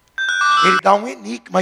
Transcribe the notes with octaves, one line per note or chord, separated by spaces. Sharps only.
G6
F#6
D6
F#6
E6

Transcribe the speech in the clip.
Ele dá um enigma.